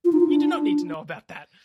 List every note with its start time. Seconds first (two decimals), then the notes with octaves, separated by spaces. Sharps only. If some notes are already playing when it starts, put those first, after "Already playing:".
0.05 F4
0.12 D#4
0.20 F4
0.28 D4